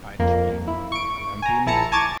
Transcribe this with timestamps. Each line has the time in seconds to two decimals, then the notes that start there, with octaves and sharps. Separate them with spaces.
0.19 F2 A#3
0.68 E4
0.92 C#6 D7
1.42 G#5 A#5
1.66 A#1 E4 A5 A#5 C#7
1.92 G#5 A5 C#6 D6 G#6 A6